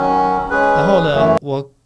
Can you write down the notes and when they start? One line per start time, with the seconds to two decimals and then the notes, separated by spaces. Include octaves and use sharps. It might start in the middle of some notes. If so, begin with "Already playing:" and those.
Already playing: D#3 F#3 C#4
0.50 G#3 C#4 G#4 B4
1.11 F#2 E3 A3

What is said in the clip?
然后呢，我。